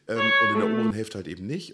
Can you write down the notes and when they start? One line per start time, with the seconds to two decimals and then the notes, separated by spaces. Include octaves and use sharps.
0.16 C#5
0.53 A3